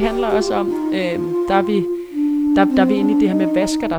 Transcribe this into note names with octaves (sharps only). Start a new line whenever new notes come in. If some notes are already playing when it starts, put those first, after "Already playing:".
Already playing: G4
G4
F4
D#4
F4
D4
C4
D4
D#4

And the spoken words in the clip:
handler også om, øh, der, er vi, der, der er vi inde i det her med, hvad skal der